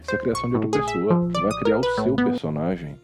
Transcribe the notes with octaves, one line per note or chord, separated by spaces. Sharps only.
C5
C#6
A2
G#4
E5
F3
D5
D#6
A#4
B4
A2
B3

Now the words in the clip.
Isso é criação de outra pessoa. Vai criar o seu personagem.